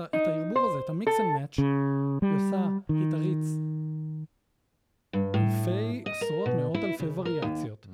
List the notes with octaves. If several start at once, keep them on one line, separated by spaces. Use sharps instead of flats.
D#4
C5
A4
C#3
G3
D#3
G2
A2
D#5
A#4
B2
E4
C#3
A#4
D#2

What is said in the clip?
ה, את הערבוב הזה, את ה mix and match, היא עושה, היא תריץ אלפי, עשרות, מאות אלפי וריאציות,